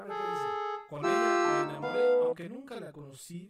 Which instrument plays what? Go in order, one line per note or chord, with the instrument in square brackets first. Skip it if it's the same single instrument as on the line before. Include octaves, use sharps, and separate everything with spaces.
[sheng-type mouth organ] G#4 A4
[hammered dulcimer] A3 [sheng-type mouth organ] F4 G4 E6
[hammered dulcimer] D#4 A4
[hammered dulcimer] B3 B4 F#5 [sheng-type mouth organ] F5